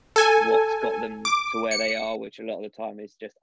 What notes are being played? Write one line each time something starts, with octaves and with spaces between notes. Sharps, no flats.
A4 G#5
D6
C#7